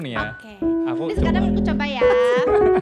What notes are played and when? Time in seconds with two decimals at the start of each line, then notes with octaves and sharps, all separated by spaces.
0.16 F#6
0.62 E4
1.17 E1
2.01 B4
2.48 G#4
2.61 F#4